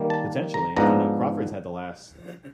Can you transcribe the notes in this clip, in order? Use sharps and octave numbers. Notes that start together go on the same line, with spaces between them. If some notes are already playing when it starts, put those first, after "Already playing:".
Already playing: D#3 G3 A#3
A5
A#5
G#2 F3 G#3 B3 D4 A#5